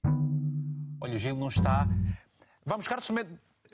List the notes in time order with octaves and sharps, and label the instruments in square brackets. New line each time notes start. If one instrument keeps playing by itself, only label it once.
[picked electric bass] D3 D#3 G3 B3
A1 F#2 F3 G3